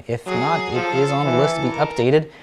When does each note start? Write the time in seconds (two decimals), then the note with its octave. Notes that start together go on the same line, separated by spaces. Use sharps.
0.26 F#3 G#4
0.75 F3 A4
1.24 E3
1.71 A#4